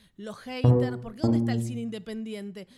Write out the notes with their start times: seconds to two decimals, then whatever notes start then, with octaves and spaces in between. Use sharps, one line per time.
0.64 B2
1.24 A#2